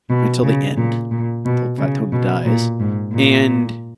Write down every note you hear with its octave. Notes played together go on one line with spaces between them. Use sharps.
B2
C#3
A#2
A#2
B2
C#3
B2
A#2
G#2
A#2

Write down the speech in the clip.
until the end, until Fat Tony dies, and